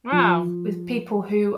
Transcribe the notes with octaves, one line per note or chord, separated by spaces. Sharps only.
F3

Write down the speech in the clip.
Wow. with people who